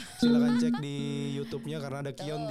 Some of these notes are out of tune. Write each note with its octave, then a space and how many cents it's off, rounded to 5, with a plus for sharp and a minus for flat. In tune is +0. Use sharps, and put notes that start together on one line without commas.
A#3 +40
A#3 -25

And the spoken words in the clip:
silakan cek di YouTube-nya karena ada Kion